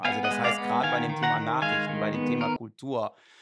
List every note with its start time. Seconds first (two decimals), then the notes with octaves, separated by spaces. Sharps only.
0.05 B3 F5 G#5
0.24 D#5 F#5
0.31 G#3
0.44 D5 F5
0.58 B3
0.83 D#3 F5 G#5
1.09 D#3
1.23 F#5 A#5
1.35 D#3
1.62 G#3 F5 G#5
1.89 D#3
2.14 B3
2.41 A#4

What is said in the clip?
Also das heißt, gerade bei dem Thema Nachrichten, bei dem Thema Kultur,